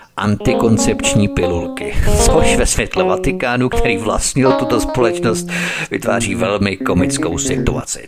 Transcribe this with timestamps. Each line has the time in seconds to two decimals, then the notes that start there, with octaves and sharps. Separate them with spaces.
0.40 G#3
0.47 C4
0.53 A#3
0.79 C#4
1.04 C#4
1.43 C4
1.81 G#3
2.07 G#3
2.19 A#3
2.29 C4
2.38 A#3
2.96 F#3
3.73 A#3
4.46 D#4
4.50 C#4
4.89 D#4
5.01 F3
6.04 A#2
6.29 A#2
6.80 C3
6.99 C#3
7.19 D#3
7.32 C#3
7.45 C3
7.57 A#2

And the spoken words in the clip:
antikoncepční pilulky, což ve světle Vatikánu, který vlastnil tuto společnost, vytváří velmi komickou situaci.